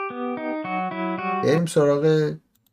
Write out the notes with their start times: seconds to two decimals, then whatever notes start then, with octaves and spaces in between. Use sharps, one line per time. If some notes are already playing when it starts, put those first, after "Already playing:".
Already playing: G4
0.10 B3
0.37 D#4
0.64 F#3 F#4
0.91 F#3 E4
1.18 G3 F#4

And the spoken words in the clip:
بریم سراغ